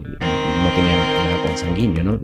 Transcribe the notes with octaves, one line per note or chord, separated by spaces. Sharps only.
D#3 C4 A#4